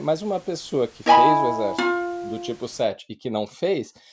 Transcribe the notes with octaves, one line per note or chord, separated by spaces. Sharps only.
E4 D#5 G#5 B5
F4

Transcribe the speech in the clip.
Mas uma pessoa que fez o exército do tipo 7 e que não fez,